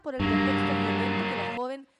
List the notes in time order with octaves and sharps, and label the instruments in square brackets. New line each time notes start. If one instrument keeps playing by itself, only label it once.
[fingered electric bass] G2 [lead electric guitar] F#3 A#3